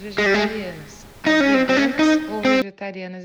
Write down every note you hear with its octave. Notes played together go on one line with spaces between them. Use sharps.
G#3
G3
G#3
D#4
C#4
C4
C4
C#4
D#4
C4